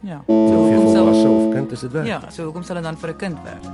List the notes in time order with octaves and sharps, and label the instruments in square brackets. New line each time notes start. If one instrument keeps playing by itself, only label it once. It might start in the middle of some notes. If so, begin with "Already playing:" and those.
[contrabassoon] A2